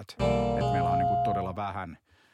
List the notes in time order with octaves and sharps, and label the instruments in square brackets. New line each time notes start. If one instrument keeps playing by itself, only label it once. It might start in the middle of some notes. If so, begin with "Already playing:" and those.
[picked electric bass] B1 [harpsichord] D3 E3 G3 [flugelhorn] A#3
[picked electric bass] B1 [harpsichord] G#3 [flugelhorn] F5